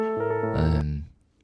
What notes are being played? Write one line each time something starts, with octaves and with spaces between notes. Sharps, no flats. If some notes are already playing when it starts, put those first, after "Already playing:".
Already playing: A3 A4
A2 A#4
A4
A2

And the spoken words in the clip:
嗯，